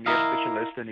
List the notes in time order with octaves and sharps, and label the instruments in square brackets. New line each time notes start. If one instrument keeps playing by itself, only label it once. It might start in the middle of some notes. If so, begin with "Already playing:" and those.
[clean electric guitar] E4 A#4 D#5 F5